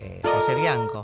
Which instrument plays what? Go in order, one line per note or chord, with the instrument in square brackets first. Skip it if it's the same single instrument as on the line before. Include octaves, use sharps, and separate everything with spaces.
[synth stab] F4 D5 D#5 [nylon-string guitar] A4 [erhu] A#4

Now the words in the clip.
José Bianco.